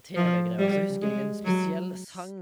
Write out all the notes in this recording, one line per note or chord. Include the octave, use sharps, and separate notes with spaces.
F3
G3
G#3
F#3